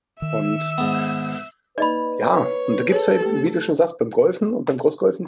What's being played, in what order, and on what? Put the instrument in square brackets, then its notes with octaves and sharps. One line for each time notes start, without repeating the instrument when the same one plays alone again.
[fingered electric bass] D#3 [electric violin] E5 E6
[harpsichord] G#2 B3
[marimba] A#3 D#4 [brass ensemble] B4 [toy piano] D5 D#5 B5
[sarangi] C#5
[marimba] G#4 C#5 [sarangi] A4
[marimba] A3 G4